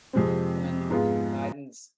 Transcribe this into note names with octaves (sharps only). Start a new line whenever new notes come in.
F2 C3 G#3 C4
G#2 G#3 B3 F4